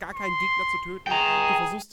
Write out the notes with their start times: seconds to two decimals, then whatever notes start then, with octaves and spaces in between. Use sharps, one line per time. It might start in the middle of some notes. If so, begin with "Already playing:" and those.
0.14 C6
1.07 G#4 G5 A#5